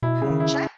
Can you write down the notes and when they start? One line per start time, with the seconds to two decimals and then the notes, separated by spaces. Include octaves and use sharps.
0.02 B2 E4
0.22 C#3
0.30 D#3
0.40 E4